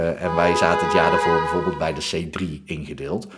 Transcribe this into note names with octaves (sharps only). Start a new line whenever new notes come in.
G#4 B4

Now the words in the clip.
en wij zaten het jaar daarvoor bijvoorbeeld bij de C3 ingedeeld.